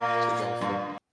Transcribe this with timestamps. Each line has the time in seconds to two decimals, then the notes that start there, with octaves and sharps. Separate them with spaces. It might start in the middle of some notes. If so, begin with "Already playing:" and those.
Already playing: A#2 A#3
0.61 G2